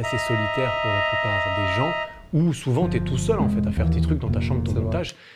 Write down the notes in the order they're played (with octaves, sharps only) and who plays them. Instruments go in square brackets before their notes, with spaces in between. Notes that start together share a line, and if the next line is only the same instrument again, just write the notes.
[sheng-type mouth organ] D#5 E5 A#5
[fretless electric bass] G1 F3
E1 G#2 G#3 C4
D#2 E3
F1 A#2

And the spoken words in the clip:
assez solitaire pour la plupart des gens, où souvent t'es tout seul en fait à faire tes trucs dans ta chambre, ton vrai. montage.